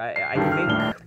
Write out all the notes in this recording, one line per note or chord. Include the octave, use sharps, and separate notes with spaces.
C7
G2 B2 D3 D#3 G3
F6
D#1 A2 D4 G7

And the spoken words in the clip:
I, I think